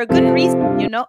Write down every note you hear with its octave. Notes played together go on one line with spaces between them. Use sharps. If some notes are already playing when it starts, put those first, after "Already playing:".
C3 F3 C4 F4 A4
C3 G3 D4 F4